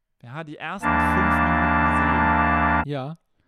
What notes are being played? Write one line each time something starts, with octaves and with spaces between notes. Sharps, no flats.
D#2 E3 A#3 D4 A5